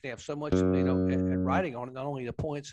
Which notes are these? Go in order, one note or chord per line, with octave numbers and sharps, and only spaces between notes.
F#2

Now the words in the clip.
They have so much, you know, at, at riding on it, not only the points